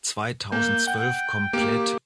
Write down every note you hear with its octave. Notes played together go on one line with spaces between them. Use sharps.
A#3 G6
F#5 G5
A#3 G4 D7